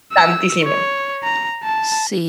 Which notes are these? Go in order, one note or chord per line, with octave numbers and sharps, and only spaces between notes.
E6
C#5
A#5
A5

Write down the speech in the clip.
tantísimo. Sí.